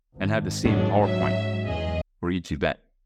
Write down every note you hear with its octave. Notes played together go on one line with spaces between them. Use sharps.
G#1
G#2 F#3 G#3 C#4 D4
F#3 E5
E2 G#4 D#5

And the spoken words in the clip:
and have the same PowerPoint for each event.